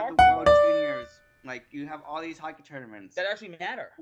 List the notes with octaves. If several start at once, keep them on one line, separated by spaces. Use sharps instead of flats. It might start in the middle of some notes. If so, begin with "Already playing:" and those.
F#5
D5